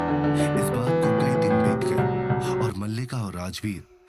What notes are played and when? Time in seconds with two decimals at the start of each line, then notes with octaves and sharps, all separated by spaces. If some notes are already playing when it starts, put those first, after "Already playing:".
Already playing: E2 D4
0.08 D3
0.24 D3
0.40 D4
0.55 G3
0.71 B3
0.87 E3
1.03 A2
1.18 E3
1.34 E3
1.50 A2
1.66 C3
1.82 F#3
1.98 C2
2.14 F#3
2.30 C2
2.45 F#3